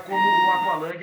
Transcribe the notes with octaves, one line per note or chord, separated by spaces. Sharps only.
A#5